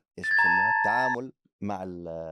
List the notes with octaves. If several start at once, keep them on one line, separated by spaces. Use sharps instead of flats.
A6
G#6
A#5
A5